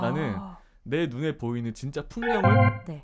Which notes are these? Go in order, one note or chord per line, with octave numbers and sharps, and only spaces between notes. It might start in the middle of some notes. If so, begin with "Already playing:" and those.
A#4 F#5 G#5 A5
G#2 B2 C5 F5 G5 C6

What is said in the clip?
나는 내 눈에 보이는 진짜 풍경을 네.